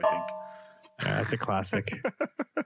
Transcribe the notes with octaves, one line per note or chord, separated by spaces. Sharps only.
D#5 E5 A5 B5 C6 D6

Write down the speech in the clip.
I think. Yeah, it's a classic.